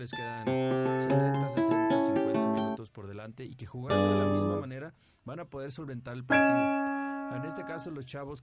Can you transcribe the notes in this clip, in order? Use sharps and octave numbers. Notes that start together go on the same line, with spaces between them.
A5
C3
G4
A4
C#3
C6
E4
A4
C#4
G4
A3
G5
E2 G2 G#4 D5
C#4 D#5 G#6 D7 E7